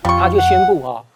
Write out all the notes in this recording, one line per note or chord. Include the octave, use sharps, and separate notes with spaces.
F2 G3 F4 C#6
F#5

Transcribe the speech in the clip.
他就宣布啊。